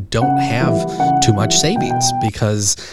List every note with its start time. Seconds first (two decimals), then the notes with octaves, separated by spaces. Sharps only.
0.21 C#3 F#5
0.61 E3 G3
0.99 C#3 F#5
1.38 E3 G3
1.76 B2 G5
1.90 G5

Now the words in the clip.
don't have too much savings because